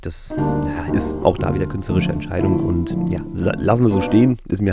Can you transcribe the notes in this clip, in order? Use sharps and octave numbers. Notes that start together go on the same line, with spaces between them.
D#4
D2 D3 G3 A#3 D4
D2 D3 G3 A#3 D#4
G4
F#4
D2 D3 G3 A#3 F4
F2 D3 F3 A3
F2 D3 F3 A3 E4
F2 D3 F3 A3
F2 D3 F3 A3
A#2 F#3 B3 D4
D#4